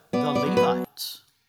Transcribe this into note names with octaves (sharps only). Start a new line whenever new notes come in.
B3 D5
D5
F#3
B4